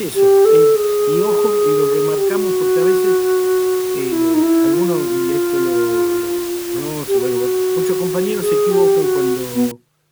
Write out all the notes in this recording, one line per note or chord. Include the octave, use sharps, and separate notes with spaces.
G4
A4
G#4
G4
F#4
E4
D#4
E4
F4
G4
F#4
G#4
G4
F#4
B3